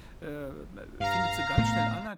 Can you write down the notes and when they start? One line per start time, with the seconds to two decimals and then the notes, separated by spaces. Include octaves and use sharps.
1.00 G2 F5 A#5
1.57 A2 A3 B3